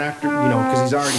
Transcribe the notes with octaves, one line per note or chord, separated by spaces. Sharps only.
D4
C4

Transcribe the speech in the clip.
after, you know, because he's already